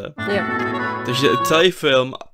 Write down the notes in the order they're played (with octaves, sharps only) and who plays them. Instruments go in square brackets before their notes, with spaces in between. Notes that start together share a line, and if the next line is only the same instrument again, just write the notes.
[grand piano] A2 [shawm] D4
[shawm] F#4
[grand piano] A2 [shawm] A4
[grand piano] B2 [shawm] A4
[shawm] G#4
[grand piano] A2 [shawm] A4
[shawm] C#5
B4
C#5
[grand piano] F3 [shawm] C#5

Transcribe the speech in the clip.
Mm-hmm. Jo. Takže celý film,